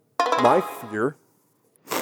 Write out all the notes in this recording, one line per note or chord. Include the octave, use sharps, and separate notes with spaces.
F4
B3
E4
G#3
G#4